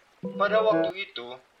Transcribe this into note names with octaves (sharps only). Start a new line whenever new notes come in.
F#3 G3 B4
A#4 C#5 E5
E3